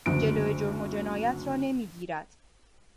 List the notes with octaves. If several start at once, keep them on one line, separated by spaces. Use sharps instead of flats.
F#1 D2 D7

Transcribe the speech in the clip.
جلوی جرم و جنایت را نمی گیرد.